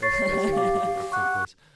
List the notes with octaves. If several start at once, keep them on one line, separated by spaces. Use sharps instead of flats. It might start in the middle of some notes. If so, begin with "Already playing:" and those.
C#5 C#6 A6 C7
G4
F5 D6
F#5 C#6 F#6